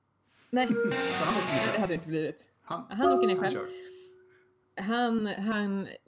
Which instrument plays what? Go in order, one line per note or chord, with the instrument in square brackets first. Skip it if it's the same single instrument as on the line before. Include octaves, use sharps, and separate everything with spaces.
[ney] A#4
[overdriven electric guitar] F#2 C4
[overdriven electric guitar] F#3 D#5 [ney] F#5
[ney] G#5
[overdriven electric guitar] F3 F#3 [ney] E5
[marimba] F#4 F5 D#6